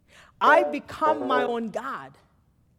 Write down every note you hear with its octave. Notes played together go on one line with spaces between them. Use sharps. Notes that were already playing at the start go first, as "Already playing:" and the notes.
D3
A2
B2
D3
C#3